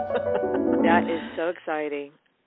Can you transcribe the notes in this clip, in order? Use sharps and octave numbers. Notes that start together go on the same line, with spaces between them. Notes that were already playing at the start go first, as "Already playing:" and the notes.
Already playing: D5 F#5
C#5 E5
B4 D5
D4 F#4
C#4 E4
B3 D4
A3 C#4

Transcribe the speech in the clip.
That is so exciting.